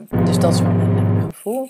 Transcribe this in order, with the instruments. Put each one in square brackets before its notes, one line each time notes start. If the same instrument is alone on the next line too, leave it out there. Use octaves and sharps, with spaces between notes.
[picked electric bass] G#1 G#2 B2 F3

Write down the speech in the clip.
dus dat is wel een heel lekker gevoel.